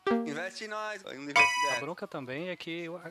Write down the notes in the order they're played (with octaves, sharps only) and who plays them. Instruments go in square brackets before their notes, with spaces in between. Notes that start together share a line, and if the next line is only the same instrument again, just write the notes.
[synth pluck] A#3 G4
[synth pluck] F5 C6 D6 [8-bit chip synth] B5 [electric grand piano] C#7 D#7